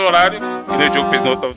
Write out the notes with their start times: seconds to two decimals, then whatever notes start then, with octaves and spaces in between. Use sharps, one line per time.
0.09 F2 D#4
0.40 F#3 B3
0.68 F3 G3 D4 F4 G4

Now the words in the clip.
horário. Que nem o Diogo fez na outra,